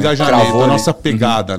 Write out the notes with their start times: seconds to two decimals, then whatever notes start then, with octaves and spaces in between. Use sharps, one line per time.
0.20 C#5 F#5
0.36 A5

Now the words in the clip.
engajamento, né? a nossa pegada, uhum.